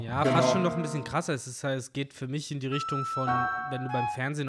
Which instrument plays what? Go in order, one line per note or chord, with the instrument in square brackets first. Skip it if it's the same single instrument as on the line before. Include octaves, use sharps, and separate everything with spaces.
[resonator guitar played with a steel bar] C3 D#3 A#3 C#4 E5
[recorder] E6
[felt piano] F#5 C#6 G6
[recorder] G#5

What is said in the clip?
Ja, genau. fast schon noch ein bisschen krasser. Es, ist halt, es geht für mich in die Richtung von, wenn du beim Fernsehen